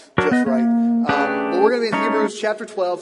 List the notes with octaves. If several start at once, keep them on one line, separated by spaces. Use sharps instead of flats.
F#3 D4 F#4 A#4
B3 B4 D#5
A#3
A3 C#4 D4 G4 G#4 B4
A3 C#4 D#4 C#5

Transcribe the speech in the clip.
just right. Um, but we're going to be in Hebrews chapter 12.